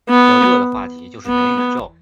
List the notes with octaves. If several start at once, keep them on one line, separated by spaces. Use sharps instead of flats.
B3
B3